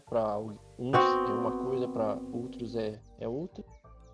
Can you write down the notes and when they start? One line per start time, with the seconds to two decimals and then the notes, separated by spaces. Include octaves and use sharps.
0.93 B3 C4 F#4